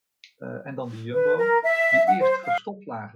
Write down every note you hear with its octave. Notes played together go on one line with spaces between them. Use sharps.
B4
A#4
E5
F#5
C5
F5